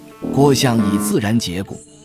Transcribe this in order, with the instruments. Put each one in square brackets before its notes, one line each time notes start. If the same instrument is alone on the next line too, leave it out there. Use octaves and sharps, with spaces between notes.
[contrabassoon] D#1
D3
[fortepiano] G#2